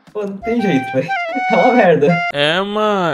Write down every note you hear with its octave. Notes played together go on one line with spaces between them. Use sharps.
F5
G5
G5
F5
E5
F#5
F5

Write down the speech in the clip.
Pô, não tem jeito, velho. É uma merda. É uma.